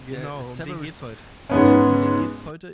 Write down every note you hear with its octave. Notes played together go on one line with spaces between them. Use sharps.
G#2 B3 C#4